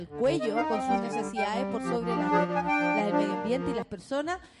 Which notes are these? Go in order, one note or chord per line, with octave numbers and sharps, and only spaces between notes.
D3
D3
D3 D#5
D#4 F5
C4 G5
G3 G5
D3
G#5
G3
G3 G5
G3
C4
F3 G4
F3
G4
D4
F3 G#4
D4
G#5
D4 G5
F3
F3
D4
A#3
F3
A#3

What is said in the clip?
el cuello con sus necesidades por sobre las del, las del medio ambiente y las personas,